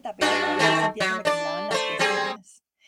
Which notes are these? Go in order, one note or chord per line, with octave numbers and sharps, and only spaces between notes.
G2 D4 F#4
D#3 A3 C4
F#3
D4 D5
A3 C5
G3 C4 G#4